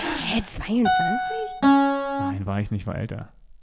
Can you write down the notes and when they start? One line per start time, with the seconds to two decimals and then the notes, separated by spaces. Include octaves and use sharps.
0.85 F#5
1.63 C#4